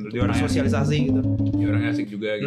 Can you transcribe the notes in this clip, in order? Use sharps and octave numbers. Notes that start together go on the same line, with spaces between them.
G2 D4
G2 C#4
G2 C4
G2 A#3
A3
D3
A#3
G2
B3
G#2 C4
G#2 C#4
G#2 C#4
G#2 D4
G#2